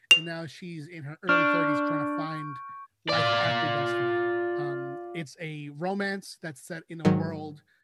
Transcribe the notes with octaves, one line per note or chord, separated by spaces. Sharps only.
F7
D4 C#6 F6 G6 D7
F4 D5
G#2 D#3 F#3